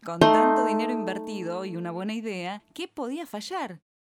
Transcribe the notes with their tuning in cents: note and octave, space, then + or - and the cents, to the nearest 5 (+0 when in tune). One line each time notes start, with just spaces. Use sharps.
A3 +0 D#4 +0 C6 +10